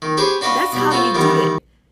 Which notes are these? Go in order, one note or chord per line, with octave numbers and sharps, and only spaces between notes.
D#3
G4 G#4 B4 C5 C#6
D4 F#4 B4 D#5 F5
B2 G3
B3 F4 F#4 A4 C5
D#3 E3 G3 B3